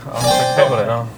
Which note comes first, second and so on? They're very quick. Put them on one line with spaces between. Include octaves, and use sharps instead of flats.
G#5 D5 G5 C5 C6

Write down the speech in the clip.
Ale tak dobre, no.